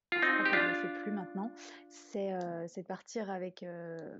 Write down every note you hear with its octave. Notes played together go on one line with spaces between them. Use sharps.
F4
C4 D#4
G4
D4 F4